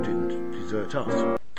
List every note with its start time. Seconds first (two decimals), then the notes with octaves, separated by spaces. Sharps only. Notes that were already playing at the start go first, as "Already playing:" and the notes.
Already playing: A#2 F3 C4
1.06 A#2 G3 A#3 C#4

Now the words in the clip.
didn't desert us.